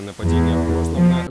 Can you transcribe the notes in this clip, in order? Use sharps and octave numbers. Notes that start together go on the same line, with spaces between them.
E2
F3